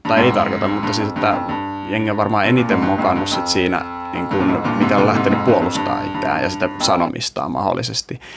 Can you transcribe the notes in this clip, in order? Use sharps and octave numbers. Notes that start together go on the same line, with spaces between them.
G2
F2 G#2
G2
F2
G2
F2
G2
C3
A#2
G#2
G2
F2 G#2
G2
F2
F2
G2
A#2
F2 G#2
G2 A#2
G#2 C3
A#2 D3
G#2 C3
F2 G#2
G2
F2
G2
G2
F2